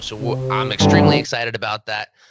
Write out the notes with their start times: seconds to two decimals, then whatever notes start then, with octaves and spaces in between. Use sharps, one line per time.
0.20 C3
0.80 A1 G2 D3 D#3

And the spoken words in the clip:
So I'm extremely excited about that.